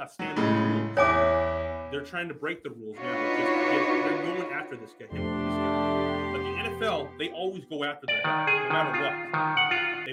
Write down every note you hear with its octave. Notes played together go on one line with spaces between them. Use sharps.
F#3
A2 C#3 G#3
E2 E4 C#5 G#5 D6
D4 D#4 F4 F#4 B4 C#5
F2 C3 A3 B3 D4 G4 C6
D5
D#3
G#4
D#3
F4
D#3
F#5
F4